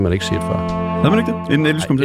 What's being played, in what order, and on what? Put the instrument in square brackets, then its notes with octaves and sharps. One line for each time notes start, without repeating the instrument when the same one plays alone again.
[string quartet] F2 A3